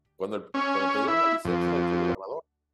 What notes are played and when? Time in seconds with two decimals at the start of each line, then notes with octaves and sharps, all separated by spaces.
0.54 C#4
1.08 E4
1.45 F2